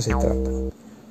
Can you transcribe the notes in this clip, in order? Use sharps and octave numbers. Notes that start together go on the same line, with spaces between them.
C2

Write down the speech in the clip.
se trata.